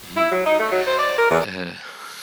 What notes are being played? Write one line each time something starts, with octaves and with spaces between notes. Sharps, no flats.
E4
F#3
D#4
A3
F#3
C5
D5
A#4
E2